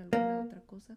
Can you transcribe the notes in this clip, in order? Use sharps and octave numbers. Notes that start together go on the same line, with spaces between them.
A#3